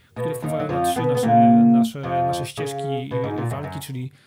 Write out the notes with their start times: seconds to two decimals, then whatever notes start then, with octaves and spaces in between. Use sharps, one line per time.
0.16 B2
0.42 D#2 D#3
0.60 F#3
0.69 F2 F3
0.96 B2 B3
1.15 B3
1.23 A#2 A#3
2.03 F2 F3
2.57 C#3
3.11 B2
3.24 G#2
3.38 A#2
3.51 F#2
3.64 F#2